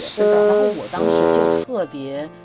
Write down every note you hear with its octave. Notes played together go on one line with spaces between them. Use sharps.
G#3
E2